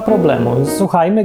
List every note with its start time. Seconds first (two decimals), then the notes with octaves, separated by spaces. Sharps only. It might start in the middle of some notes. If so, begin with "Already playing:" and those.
0.09 F#2 B3
0.32 E2
0.52 F#2
0.67 D#4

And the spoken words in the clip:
problemu. Słuchajmy,